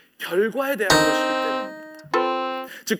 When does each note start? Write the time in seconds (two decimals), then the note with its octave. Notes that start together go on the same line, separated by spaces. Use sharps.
0.90 D3 D#3 C4 D#4
2.14 C4 F4 A4 B4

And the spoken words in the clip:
결과에 대한 것이기 때문입니다. 즉